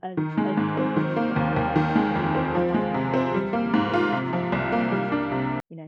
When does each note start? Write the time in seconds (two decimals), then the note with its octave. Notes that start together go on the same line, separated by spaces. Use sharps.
0.17 D#3
0.37 G#3
0.57 G#2
0.77 C4
0.96 D#3
1.16 A#3
1.36 D#2
1.56 D#2
1.76 D#3
1.95 G#3
2.15 F2
2.35 C4
2.55 F3
2.74 G#3
2.94 C3
3.14 C4
3.34 G3
3.53 A#3
3.74 G#2
3.93 F4
4.12 C3
4.33 F3
4.52 C2
4.72 A#3
4.92 G3
5.12 D4
5.32 C3